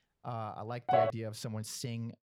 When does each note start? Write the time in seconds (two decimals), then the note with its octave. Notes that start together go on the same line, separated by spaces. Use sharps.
0.89 F#5
0.93 C#5 E5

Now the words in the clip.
Uh, I like the idea of someone seeing